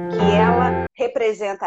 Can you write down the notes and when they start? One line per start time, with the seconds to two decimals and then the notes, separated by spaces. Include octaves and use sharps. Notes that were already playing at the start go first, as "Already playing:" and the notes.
Already playing: F3
0.13 A4
0.19 F2 G4
0.38 A4
0.47 F3 G4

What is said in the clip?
que ela representa